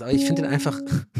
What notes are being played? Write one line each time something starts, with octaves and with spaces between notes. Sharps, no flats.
C#4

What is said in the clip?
Aber ich finde den einfach,